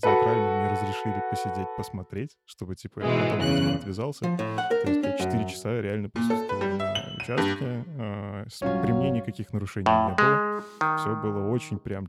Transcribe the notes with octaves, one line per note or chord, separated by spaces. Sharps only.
F#4 A4 B4
G#2 B2 E3 G#3
E2 C#3 F#6
F3
A2
F#5
A#4
D4
C#4
F#2
A#2
A4
B4
G3
E5
F#7
D#7
G2
A#1 G2 F#3 C#4 F4 C#5
A2
G#3
D#3